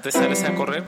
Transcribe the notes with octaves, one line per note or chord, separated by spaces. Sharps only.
F#3 G3 C4 E4 B4
F3